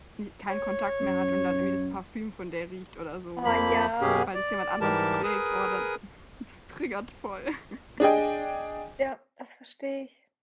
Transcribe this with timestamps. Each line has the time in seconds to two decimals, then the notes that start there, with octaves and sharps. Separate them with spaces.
0.49 C#5
1.01 F#2
3.45 F2 F3 A#3 B5
4.01 F#2 B2 C#4 G4 G#4
4.34 D5
4.81 G#2 E3 G3 G4 A#4 A5
5.24 G#4 A#4 B4 D#6
8.00 D4 G#4 D#5 G5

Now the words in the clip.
ni keinen Kontakt mehr hat und dann irgendwie das Parfüm von der riecht oder so, Oh ja. weil das jemand anders trägt. Oh, da das triggert voll. Ja, das verstehe ich.